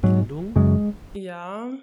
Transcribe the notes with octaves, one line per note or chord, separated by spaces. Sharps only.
G#2 F#3
F#2 C#3 G#3